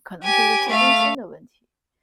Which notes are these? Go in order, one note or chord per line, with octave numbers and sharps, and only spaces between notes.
G4 G#5
A3 F5